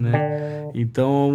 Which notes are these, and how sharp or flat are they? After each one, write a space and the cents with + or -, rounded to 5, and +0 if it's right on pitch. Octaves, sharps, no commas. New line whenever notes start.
D3 +25 D5 +0 G5 +0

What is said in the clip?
né? Então.